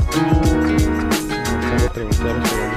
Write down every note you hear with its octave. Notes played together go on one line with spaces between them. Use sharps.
D#3 E3
F#4
G#3
D#4 G#4 G#5
B2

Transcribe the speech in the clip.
No te me preguntaron